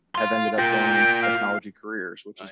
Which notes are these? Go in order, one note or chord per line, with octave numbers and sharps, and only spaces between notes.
F5 C6
F4 A#4 G5
F5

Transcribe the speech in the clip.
have ended up going into technology careers, which nice.